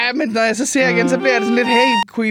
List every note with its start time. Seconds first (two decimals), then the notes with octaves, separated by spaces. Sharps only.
0.81 F3
1.23 G4
1.66 A#5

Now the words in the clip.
Ja, men når jeg så ser igen, så bliver det sådan lidt, hey, kunne I